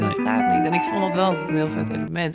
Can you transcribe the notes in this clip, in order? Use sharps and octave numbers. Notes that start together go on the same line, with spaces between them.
G4
B3
F#5
D#4
A5
E4
D4
F#3
A#4
D#4
A2
A3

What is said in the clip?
Nee. Dat gaat niet. En ik vond dat wel altijd een heel vet element.